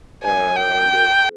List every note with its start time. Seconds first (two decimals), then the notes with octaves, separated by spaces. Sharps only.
0.23 G#5
0.56 G5